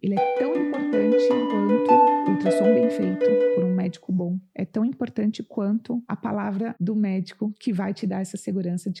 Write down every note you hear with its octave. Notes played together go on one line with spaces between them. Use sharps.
B4 G5
B4
D4
D4
B4
B4
D4 B5
D4
B4
B4 A5
D4
D4
B4 E5
B4
D4
D4
B4
B4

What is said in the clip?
Ele é tão importante quanto ultrassom bem feito por um médico bom. É tão importante quanto a palavra do médico que vai te dar essa segurança de